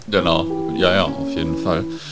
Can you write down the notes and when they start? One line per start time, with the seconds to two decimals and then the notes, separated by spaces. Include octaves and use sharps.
0.21 E3
0.50 G4
0.78 A#3
1.07 C#4
1.36 E3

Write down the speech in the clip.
Genau, ja, ja, auf jeden Fall.